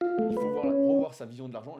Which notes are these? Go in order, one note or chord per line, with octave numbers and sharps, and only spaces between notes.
F4
A3
B4
C#4